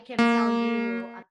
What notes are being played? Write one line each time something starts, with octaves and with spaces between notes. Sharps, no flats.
A#3